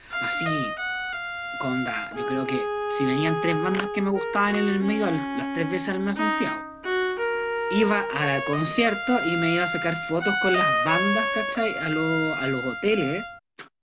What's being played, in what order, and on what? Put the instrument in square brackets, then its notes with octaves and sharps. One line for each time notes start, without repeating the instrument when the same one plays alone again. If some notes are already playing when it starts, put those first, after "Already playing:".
[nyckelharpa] F5
D#5
F#5
F5
G#4
G#4
A#4
F#4
C#4
D#4
F#4
A#4
C#5
D#5
F5
F#5
D#5
C#5
F5
F5